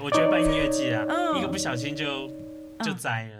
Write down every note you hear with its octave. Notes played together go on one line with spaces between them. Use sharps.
D#4 C#5 D5